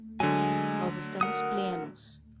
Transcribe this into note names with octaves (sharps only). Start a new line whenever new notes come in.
D3 F#3 G#3 G#5
A#4 F#5 D#6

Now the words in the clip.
Nós estamos plenos